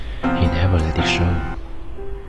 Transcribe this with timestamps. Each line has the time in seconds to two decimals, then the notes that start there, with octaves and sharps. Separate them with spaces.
0.23 E2 C3 F3 C4 F4
0.98 E2 C3 F3 C4 F4